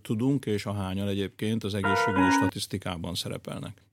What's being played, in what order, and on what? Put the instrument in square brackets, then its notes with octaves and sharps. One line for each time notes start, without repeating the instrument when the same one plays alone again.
[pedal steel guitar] A#4 B4 F5
[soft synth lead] C#4 [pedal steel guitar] B4 G#5 A#5